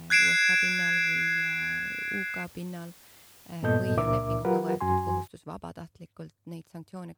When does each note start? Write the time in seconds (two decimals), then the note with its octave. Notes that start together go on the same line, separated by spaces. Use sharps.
0.10 F#6 G#6 C7 D7 E7
3.62 G2 A#2 B3 A4 D#5 G6
3.97 C#2 A#2 D4 A#4 E5 D6
4.45 F#3 F4 G4 A#4 B4 F#5
4.81 F#2 F#4 G#5 C6